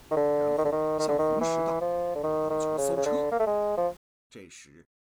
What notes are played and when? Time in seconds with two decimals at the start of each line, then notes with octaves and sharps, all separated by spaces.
0.11 D#3
0.16 D3
0.58 D#3
0.65 D3
0.72 D#3
0.99 D#3
1.09 D3
1.18 D#3
1.41 E3
1.81 F3
2.15 D3
2.23 D#3
2.50 D#3
2.78 C#3
2.96 C#3
3.05 D3
3.31 A#3
3.40 A3
3.47 G#3
3.77 F3